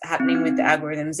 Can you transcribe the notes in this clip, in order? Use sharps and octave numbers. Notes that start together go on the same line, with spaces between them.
C4
C#4
D#4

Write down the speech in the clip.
happening with the algorithms